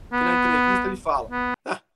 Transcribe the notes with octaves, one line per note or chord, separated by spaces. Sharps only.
B3
B3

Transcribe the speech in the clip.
que na entrevista ele fala: ah,